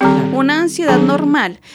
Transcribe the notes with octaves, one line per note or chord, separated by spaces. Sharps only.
D#3 G3 C4 G4
D#3 F#3 B3 D4 G#4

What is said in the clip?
Claro. Una ansiedad normal